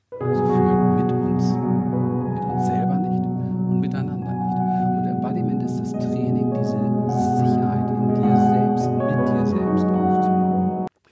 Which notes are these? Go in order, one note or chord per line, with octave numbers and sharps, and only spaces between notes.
B4
B2 G#4
F#3
B2 F#4
F#3
B2
F#3
B2
F#3
B2
F#3
B2
F#3
B2 B4
F#3
B2 G#5
F#3
B2 F#5
F#3
B2
F#3
B2
F#3
B2
F#3
B2
F#3
B2
F#3
B2 G#5
F#3 F#5
B2
F#5
F#3
B2
G#3
B2
G#3
B2
G#3
B2
G#3
B2 D#5
G#3
B2
G#3
B2 C#5
G#3
B2
G#3
B2 F#5
G#3
B2
G#3
B2
G#3
B2
G#3
B2 F#5
G#3
B2
G#3
B2 D#5
G#3
C#5
B2
B4
G#3
F#2 G#4
F#3 F#4
F#2 D#4
F#3 F#4
F#2 F#5
F#3
F#2 D#5
F#3
F#2 B4
F#3